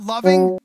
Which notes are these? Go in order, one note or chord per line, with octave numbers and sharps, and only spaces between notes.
F#3